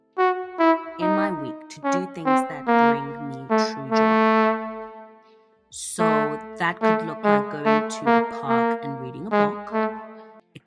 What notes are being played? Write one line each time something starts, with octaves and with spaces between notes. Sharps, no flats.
F#4
E4
D#4
C#4
C4
A#3
A3
A3
A3
A3
G#3
A3
A#3
A#3
G#3
A3